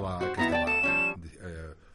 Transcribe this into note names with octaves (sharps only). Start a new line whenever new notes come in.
F#4 C5
D#3 B3 E4 A#5
D5 G5 A5
A4 E7
F3 G3 C#4